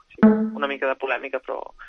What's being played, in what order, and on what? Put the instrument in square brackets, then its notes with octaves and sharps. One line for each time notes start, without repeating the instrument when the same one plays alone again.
[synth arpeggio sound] A3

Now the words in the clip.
O sigui que una mica de polèmica, però